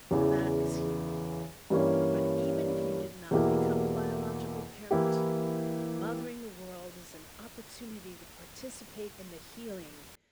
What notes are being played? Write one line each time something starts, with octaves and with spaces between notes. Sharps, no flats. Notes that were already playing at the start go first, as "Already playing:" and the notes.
E2 C#3 E3
G2 E3 G3 A#3 C#4
E2 B2 A#3 E4 G4
E3 A#3 E4 G4